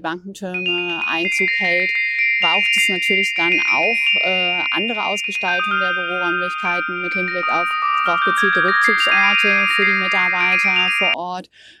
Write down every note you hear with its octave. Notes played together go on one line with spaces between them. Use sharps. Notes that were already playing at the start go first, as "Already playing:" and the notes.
D#7
F7
D#7
F7
D#7
C7
D7
C7
A#6
A#6
C7
C7
D7
F7
D#7
D7
C7
D7
D#7
D7
D#7
F7
D#7
D#7
G6
D#6
F6
D7
D7
A#6
D#6
D#6
D6
D#6
F6
G6
G#6
G#6
A#6
C7
F7
D#7
C7
D7
D#7
D#7
A#6
C7
D7
D#7
D7
F7
D#7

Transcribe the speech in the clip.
Bankentürme Einzug hält, braucht es natürlich dann auch äh, andere Ausgestaltung der Büroräumlichkeiten mit Hinblick auf, es braucht gezielte Rückzugsorte für die Mitarbeiter vor Ort.